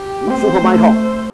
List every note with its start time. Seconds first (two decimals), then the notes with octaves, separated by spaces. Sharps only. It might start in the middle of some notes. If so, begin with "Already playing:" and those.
Already playing: G4
0.25 A3
0.30 C4 C5
0.44 C4
0.59 A3
0.75 C5